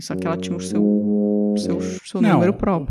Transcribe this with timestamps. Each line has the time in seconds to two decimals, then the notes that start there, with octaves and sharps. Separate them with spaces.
0.11 F#2
0.71 G#2
1.02 G#2
1.62 F#2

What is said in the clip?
Só que ela tinha o seu, seu, seu não, número próprio.